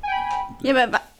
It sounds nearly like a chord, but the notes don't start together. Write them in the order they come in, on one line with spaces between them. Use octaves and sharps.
G#5 G5 B5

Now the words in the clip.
Ja, aber